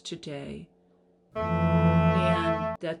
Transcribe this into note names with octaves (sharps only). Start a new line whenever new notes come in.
F2 E3 A3